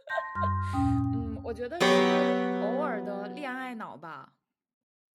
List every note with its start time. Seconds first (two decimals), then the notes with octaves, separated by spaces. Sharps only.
0.10 A5 C6 G6 A#6
0.35 F#2 G3 C6 F6 A#6
0.73 D#2 A#2 C#4 G5 D#6
1.80 F#3 B3 G4 C#5